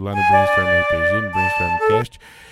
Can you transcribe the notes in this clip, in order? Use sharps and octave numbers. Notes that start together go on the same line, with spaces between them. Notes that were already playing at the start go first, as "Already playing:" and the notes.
G#5
D5
A5
A4